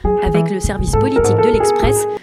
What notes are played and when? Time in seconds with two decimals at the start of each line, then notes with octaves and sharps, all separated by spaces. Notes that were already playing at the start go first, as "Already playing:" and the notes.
0.04 F#3 G#4
0.26 D#3
0.34 E3
0.64 D3
0.79 A#2
0.87 A2
0.93 G#2 A4
1.16 G2 A#4
1.24 G#2
1.38 A4
1.53 A2
1.60 G#4
1.83 A2 G#4